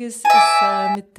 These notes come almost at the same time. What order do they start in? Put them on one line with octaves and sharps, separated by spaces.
G#5 E5 D5